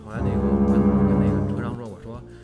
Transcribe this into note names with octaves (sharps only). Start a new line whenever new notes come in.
C#2 G2